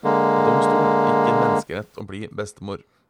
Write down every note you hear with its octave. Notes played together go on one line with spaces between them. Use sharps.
D3 G#3 A#3